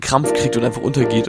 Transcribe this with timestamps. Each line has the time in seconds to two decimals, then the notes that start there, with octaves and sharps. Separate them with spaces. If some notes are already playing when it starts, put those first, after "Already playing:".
0.24 F3 A#3 D4
1.00 F3 A#3 D4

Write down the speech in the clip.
Krampf kriegt und einfach untergeht